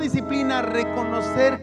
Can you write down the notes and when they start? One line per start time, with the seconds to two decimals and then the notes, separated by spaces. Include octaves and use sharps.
0.14 G#3 D#4 A4 E5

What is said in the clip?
disciplina, reconocer